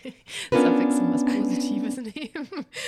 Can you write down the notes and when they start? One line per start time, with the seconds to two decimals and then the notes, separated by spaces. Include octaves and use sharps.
0.52 B3 C#4 D4 F4 A#4 B4